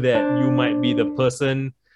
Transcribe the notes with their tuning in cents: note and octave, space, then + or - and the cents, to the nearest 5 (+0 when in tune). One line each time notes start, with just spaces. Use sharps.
D4 +0 C5 +15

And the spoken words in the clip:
that you might be the person